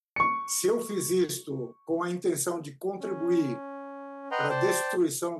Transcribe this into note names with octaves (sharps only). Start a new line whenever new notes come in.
C#6 C#7
C#4
B4 D#5 F#5 G5 A#5 C6
C5 D5 G5 A5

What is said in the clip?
se eu fiz isto com a intenção de contribuir para a destruição